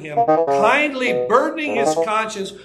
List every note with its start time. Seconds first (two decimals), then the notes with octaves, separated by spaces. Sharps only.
0.17 A#3
0.28 D#3
0.37 E3
0.47 C#3
1.07 B2
1.67 G#2
1.76 C#3
1.86 D#3
1.96 E3